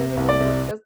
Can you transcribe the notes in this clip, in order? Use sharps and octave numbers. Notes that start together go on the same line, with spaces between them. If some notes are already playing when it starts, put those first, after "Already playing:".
Already playing: C3
C2
D5
C3